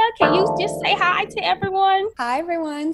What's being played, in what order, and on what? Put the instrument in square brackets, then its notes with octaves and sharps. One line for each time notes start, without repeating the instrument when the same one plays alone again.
[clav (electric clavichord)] D#2 F3 A3 A#3 D4 F4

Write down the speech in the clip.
can you just say hi to everyone? Hi, everyone.